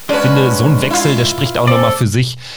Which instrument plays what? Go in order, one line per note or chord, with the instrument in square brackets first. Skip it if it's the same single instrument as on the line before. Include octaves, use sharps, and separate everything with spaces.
[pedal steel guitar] G#3 F#4 [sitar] C#4 B4 [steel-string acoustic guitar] D4 A5
[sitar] E4 F4
[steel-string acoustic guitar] C4 [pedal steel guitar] A4 D5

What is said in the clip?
finde, so ein Wechsel, der spricht auch nochmal für sich.